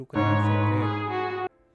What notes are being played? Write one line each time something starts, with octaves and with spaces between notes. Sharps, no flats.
G#2 C#5
B4
G#4
F#4